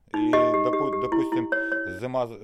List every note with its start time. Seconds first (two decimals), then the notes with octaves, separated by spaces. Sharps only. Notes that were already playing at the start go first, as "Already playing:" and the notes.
0.14 D#4
0.33 G4 D#5
0.54 G4
0.73 G4
0.93 G4
1.12 E4
1.32 E4
1.52 C#5
1.72 C#5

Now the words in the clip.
І, допу- допустим, зима